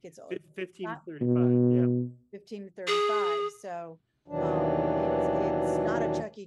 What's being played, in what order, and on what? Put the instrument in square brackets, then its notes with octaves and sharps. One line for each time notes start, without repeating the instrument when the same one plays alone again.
[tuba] B2
[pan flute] G#4
[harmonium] D#2 B2 D#3 E3 F#3 D4